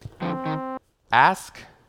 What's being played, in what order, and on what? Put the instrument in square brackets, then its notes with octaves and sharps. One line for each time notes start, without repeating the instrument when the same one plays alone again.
[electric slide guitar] D3 F3 [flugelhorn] C4
[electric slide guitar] D#3